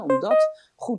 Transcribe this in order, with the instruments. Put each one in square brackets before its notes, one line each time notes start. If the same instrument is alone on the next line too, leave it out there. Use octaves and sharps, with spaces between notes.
[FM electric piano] C5
D#5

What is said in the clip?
om dat goed